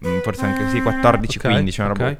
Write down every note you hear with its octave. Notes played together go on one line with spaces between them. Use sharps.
B4
C4